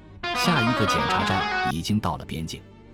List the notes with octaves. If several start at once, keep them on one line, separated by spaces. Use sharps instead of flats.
F4
B3
A#3
F4
D#4
C#4
B3
A#3
F#3
G#3
F#4
G#4
F#4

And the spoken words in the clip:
下一个检查站已经到了边境，